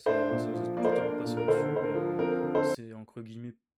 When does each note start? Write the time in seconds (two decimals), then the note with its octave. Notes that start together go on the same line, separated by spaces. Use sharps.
0.06 D4 C5 E5
0.30 A#2
0.54 F3
0.77 A#3 D5
0.85 C5
0.92 A#4 D5
1.01 D4
1.24 A#2
1.37 A#4
1.48 D3 A4 C5
1.72 D3 C5
1.83 A#4
1.95 F3
2.19 C4 A#4
2.43 D3
2.55 A4 C5